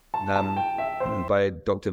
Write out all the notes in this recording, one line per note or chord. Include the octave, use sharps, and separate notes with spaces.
A5
A5
G5
E5
C5